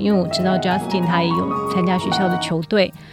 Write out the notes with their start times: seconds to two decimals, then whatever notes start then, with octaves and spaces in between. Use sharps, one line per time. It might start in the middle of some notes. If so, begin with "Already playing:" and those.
Already playing: F#2
0.11 D#5
0.21 D#3 G#3
0.31 E5
0.51 B2 F#5
0.71 G#5
0.81 F#3 A#3
0.91 A#5
1.03 A#5
1.11 F#2 B5
1.31 C#6
1.41 C#3 G#3 C#4
1.51 D#6
1.71 G#2 C#6
1.90 A#5
2.01 E3 A#3 D#4
2.12 F#5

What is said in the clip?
因为我知道 Justin 他也有参加学校的球队。